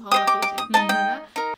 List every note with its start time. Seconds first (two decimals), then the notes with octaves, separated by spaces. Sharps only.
0.11 G4 C5 D#5 D#6
0.27 D6
0.42 D6
0.58 D#6
0.74 D#4 A#4 D#5 A5
0.89 G5
1.36 D#4 A#4